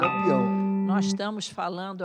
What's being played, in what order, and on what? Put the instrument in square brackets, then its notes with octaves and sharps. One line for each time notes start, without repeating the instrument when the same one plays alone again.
[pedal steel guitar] G3 A5 D#6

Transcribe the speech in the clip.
lampião. Nós estamos falando